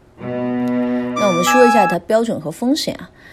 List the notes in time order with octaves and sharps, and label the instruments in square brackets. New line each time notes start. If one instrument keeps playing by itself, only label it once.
[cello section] B2
[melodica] D6
G#5 E6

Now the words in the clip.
那我们说一下它标准和风险啊。